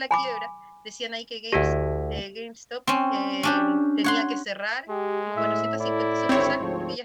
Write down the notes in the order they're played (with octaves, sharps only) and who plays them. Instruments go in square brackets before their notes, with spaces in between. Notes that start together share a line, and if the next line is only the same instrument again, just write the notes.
[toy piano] G#5 B5 D6
[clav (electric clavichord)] D2 E4 D#5 [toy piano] G4
[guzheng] C4 C#4
C#4 D4 G4
C#5 F#5 C6
[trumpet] G#3 [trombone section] G4
[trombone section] A2 [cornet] E5
[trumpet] E4 [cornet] D5
[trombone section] G#1 D2 [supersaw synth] C4 C#5
[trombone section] D2 G#2 F3